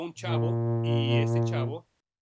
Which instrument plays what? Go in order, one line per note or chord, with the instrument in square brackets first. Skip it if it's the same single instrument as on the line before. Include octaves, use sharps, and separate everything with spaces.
[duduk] A#2